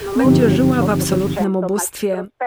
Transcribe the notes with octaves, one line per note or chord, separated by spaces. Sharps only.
G2 D3 F3 C4 D#4 G4